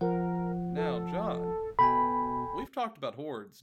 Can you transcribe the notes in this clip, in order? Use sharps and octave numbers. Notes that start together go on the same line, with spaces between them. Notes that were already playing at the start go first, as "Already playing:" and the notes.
F3 A#4 F#5
A4
B2 A4 G5 G#5 B5